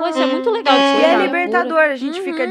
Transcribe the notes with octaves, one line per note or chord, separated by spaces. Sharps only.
C4
C#4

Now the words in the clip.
Pô, isso é muito legal de E é libertador, a gente fica Uhum.